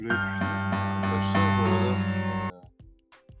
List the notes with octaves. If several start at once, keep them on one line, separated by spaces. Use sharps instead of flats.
G2 F6 G6
G2
G2
G2
G2
F#3